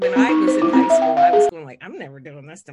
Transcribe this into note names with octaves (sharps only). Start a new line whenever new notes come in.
B4
C4
D#4
C5
E4
C4
E5
G5
F5
G#4